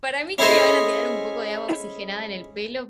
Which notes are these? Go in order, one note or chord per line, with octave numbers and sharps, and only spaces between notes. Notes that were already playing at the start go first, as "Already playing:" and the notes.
C#4 E4 G#4 A4 C5 D#5